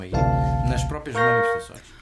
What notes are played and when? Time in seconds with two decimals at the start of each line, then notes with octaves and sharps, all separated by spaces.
0.12 A1 D2 C3 F5 A5
1.15 A#4 F5 C#6 F6 G6 A#6